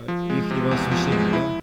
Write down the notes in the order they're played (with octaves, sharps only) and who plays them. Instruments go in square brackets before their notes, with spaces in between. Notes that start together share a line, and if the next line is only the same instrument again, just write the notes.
[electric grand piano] F3
G#3
C3
E2
F3
G#3
E4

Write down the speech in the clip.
ихнего освящения. Да?